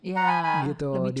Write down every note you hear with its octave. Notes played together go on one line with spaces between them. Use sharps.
F#5 A#5
G#5 B5
G#5 B5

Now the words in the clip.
Ya, gitu lebih